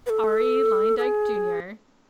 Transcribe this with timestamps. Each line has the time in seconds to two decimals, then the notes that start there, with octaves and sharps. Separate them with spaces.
0.06 B4
0.10 A4
0.98 A4
1.01 G#4